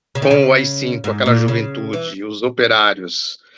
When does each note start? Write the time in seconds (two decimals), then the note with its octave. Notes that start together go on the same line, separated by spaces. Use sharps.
0.15 C#3
0.22 D#3
0.31 C#3
1.04 G#2
1.26 A#2
1.48 C#3
1.93 E3